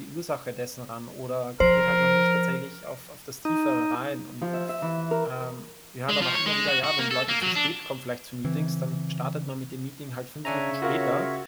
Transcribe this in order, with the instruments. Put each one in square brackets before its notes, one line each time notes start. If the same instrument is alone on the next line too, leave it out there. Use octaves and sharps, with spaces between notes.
[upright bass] F3 [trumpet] A#4 [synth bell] C5
[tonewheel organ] D#4
[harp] F3
E5
E5
E3
A#4
[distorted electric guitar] G#3
F3
C#5
G#3
F#4
F#4
A#3
A4
A#3
F#3
D4
[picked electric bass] C#3 C4 [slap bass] E3
[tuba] C#3 [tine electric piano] D4 G#5 A#5 [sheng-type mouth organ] C#5 E5
[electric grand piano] F4 A#4 F5 [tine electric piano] F#4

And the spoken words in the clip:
die Ursache dessen ran oder geht halt noch nicht tatsächlich auf, auf das Tiefere rein. Und ähm, wir hören dann auch immer wieder, ja, wenn Leute zu spät kommen, vielleicht zu Meetings, dann startet man mit dem Meeting halt fünf Minuten später.